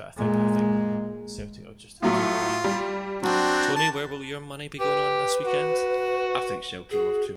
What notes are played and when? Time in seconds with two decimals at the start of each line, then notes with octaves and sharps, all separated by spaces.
0.17 A#2 G#3
2.02 A2 F#3 A3 F4
2.64 G3
3.23 F#3 C4 D4 F#4
3.76 A5
4.79 G4 B4
5.44 F#4
6.91 F#4 G#4